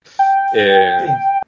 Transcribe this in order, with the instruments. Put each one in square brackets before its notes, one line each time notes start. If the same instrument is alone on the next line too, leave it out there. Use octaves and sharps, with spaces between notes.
[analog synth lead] G5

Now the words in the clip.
Eh,